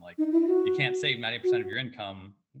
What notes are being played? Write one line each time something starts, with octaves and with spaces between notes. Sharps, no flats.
D#4
E4
F#4
F#4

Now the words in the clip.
Like you can't save 90% of your income